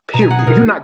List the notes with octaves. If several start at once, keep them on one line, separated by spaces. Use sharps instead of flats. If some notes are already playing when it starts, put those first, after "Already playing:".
B2 A#5
G#5
F#5
G#4
B2 A#4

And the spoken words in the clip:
Period. You're not